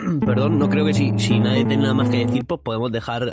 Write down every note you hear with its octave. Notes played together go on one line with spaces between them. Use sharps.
A3
A2 G#3
A2 G3
A2
A2 G#3
A#3
A2 A3
A2 B3